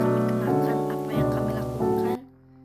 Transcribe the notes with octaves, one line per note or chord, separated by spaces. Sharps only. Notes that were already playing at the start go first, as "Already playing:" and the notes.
Already playing: B2 F#3 A3 D4
D3 G#3 C#4 F#4 A4
C#2 B2 G#3 D4
A2 F#3 C#4 F#4 A4